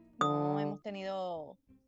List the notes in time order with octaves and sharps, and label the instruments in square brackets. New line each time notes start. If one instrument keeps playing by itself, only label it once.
[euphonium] D3 [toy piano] D#6